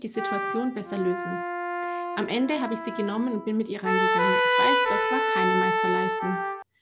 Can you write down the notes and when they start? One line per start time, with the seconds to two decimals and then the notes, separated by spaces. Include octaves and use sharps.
0.17 G4
0.84 F4
2.18 E4
3.86 A4
4.19 B4
4.86 A4
6.21 G4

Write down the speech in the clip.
die Situation besser lösen? Am Ende habe ich sie genommen und bin mit ihr reingegangen. Ich weiß, das war keine Meisterleistung.